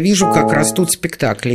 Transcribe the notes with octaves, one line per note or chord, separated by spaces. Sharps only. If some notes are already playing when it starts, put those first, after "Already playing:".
A2 G#4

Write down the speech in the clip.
вижу, как растут спектакли.